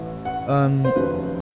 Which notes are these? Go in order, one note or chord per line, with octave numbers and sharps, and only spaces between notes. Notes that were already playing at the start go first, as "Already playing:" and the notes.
Already playing: A1 A2 E3
F#5
C5
F1 D#2 C#3 F#3 B4